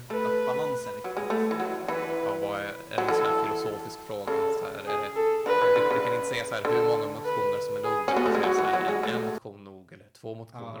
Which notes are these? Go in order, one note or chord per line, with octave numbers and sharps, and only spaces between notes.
A3 B4
F#3
G#3
A3
E3
F#3
E3 B4
F#3
E3 A4
C#3 A4
G#4
A4
D3 B4
E3
D3
C#3
D3 A4
B4
G#4
C#4
B3 F#4
A3
G#3
F#3 F#4
E3
F#3
G#3
A3